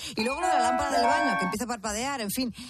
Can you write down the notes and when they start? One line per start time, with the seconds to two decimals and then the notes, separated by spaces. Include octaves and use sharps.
0.19 A5
0.41 E4 F#5
0.90 C#4 D5 F5 A5
1.03 G5 A#5 C#6